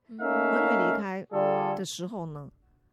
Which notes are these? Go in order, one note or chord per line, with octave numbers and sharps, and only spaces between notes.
A3 A#3 C#4 D#4 E5 F5
D3 G3 D4 F4 G#4 A4